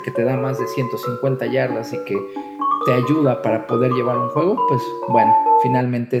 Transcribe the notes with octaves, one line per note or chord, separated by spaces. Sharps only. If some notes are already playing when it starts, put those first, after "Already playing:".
Already playing: F#4
C#5
A4
F#4
F#4
B4 E6
G4
D4
D4
B4
G4
D4
D4 C#6
D6
A#4 D#6
F#4
C#5 E6
D#4
A#4 D#6
F#4 D6
C#5 C#6
D#4 C6
A#4 B5
F4
C#5 A#5
A5
G#5
D4 A5
A#4 A5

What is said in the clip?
que te da más de 150 yardas y que te ayuda para poder llevar un juego, pues bueno, finalmente